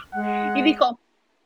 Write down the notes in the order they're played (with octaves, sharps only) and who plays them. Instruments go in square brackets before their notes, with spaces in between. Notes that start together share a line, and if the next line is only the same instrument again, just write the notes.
[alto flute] G#3 [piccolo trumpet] F#5